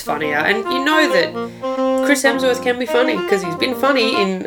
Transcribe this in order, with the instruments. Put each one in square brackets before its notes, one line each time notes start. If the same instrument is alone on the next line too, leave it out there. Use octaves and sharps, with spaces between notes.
[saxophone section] A#2 F3 A#3
C4
D#4
G4
F4
F4
C4
A#2 F3 D#4
A#3
C4
C4
A#3
G2 F3 C4
D#4
D#4
F4
G4
G2 G3 F4
C4
A#3
C4
C4
F4